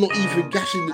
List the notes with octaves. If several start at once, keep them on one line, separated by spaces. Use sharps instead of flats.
C#3 F3 A#3 D4 D#5
C#5